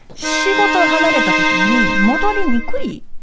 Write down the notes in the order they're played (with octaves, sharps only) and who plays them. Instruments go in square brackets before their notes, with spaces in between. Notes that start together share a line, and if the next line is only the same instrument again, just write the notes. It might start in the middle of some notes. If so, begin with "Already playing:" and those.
[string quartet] D#4 [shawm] C5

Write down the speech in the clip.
仕事を離れた時に戻りにくい